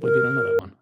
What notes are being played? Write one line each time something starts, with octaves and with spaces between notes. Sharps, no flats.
A#4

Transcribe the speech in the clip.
believe you don't know that one.